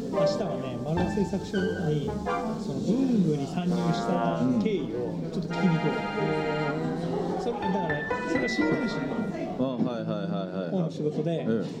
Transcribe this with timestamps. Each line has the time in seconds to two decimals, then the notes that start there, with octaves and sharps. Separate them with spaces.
0.12 D#4 G4 C5 D5
0.97 A#1 E2 G#2 G5 A5
1.54 F#2 G3 F#6 G6
2.06 D2 G#3
2.25 F4 G#4 B4 F5 G5 D6
2.43 A3
3.71 A#2
5.50 G#4 A#4 D#5 F5 G5 F6
7.62 A5
7.90 A6
8.10 B4
8.35 B6
8.61 A#4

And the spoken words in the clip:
明日はね丸和製作所にその文具に参入した経緯をちょっと聞きに行こう、えそれだからそれは診断士の方のはい仕事で、え